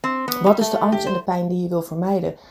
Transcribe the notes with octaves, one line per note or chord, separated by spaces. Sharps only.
C4
B3
G3
A3
G4
C5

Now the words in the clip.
Wat is de angst en de pijn die je wil vermijden